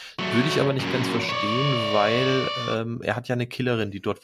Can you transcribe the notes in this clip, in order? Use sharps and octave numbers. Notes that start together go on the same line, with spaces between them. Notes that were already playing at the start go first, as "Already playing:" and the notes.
F#3 A3
F#2 A#2
C#5 D5